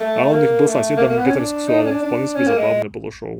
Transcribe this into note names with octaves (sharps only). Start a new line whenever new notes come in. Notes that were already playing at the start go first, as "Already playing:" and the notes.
Already playing: A3
A#3
A3
A#3
A3
A#3
B3
C#4
D4
D#4
D4
C#4
D4
D4
C#4
A#3
G#3